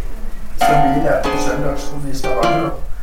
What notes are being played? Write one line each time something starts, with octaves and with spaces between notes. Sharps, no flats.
A#3 B3 D4 D5 F5 F#5
B3 C#4 D4 G#4 C5
G4
F3 E4 F4 C5 D5